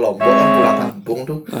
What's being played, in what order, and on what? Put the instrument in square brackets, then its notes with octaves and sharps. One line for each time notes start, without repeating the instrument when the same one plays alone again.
[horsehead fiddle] G#3 C4 [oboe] C#5 [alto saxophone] E5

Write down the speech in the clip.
Lombok kan pulang kampung tuh